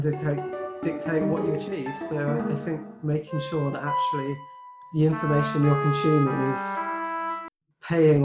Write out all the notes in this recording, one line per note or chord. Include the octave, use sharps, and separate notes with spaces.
F#4
F#4
D5
D4
D#4
G3
G#4
A5
E4
A#3
G#3
C5
B5
A3
G#4
G3
E4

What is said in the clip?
dictate dictate what you achieve. So I, I think making sure that actually the information you're consuming is paying